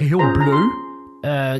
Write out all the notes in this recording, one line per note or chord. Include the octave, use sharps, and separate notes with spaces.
C#4 F4 G#4 C5 A#5
A#5
C6